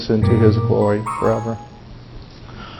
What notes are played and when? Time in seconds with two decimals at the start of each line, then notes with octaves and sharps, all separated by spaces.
0.22 G2 A#2 A#4 D6
0.81 B5
1.06 A#5 C6 C#6 D#6 E6
1.25 G#5